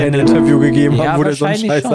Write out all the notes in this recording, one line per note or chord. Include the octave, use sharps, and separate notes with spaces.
A#3 E4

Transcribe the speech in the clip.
ein Interview gegeben ja, haben, wo der so einen Scheiß schon.